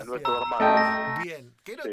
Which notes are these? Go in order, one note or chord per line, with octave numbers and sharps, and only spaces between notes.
A#5 E6
A3 D#5 G5
A#6